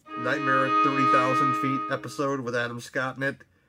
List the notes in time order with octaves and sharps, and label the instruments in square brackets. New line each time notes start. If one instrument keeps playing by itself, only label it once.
[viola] D#4 G#4